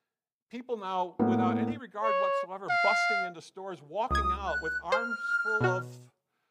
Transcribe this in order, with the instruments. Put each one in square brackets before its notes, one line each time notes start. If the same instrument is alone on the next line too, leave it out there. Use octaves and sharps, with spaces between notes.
[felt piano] A2 A#3 B3
[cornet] C#5
[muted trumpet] F5
[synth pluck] C#2 G#6 [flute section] D#6
[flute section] F#6
[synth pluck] C5 [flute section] F6
[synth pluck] B2 F#4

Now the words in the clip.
People now, without any regard whatsoever, busting into stores, walking out with arms full of,